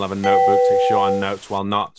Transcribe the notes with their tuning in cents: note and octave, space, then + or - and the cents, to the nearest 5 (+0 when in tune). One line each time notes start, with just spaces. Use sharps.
B4 +0 G5 -20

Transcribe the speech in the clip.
Have a notebook, take shorthand notes while not.